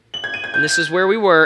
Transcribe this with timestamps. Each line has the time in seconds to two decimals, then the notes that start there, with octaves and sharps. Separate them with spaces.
0.14 F#7
0.24 G#6
0.34 D#7
0.44 G#6
0.54 G6